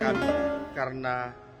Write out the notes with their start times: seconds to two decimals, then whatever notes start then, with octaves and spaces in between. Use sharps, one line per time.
0.01 A3
0.08 G3
0.15 F4
0.22 C#4
0.28 D4